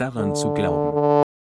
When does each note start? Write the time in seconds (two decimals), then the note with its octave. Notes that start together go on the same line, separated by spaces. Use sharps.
0.17 D3
0.92 D3